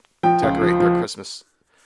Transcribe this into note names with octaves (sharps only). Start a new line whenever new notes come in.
F3 G5
C#2
F3
F3